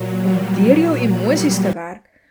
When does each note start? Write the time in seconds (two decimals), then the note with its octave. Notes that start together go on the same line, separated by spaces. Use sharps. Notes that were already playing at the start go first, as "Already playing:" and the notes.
Already playing: A#2 F#3
0.26 G3
0.70 A#2 F#3
1.14 G3